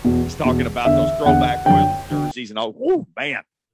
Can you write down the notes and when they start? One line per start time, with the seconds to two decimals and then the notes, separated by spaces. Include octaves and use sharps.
0.04 E2 B2
0.45 E2 B2
0.85 E2 D3 E5
1.26 E2 D3 F#5
1.66 F#2 D3 G5
2.11 D3